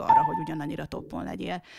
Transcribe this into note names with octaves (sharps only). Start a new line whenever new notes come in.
A5